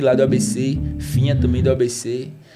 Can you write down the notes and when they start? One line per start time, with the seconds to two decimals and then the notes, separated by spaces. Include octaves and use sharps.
0.13 A3 C4
0.27 A#2 D3 G#3 A#3
0.75 D1 D3 D4
1.14 A2 C3
1.37 E2 A#3 B3
1.57 F2 A#2 D#3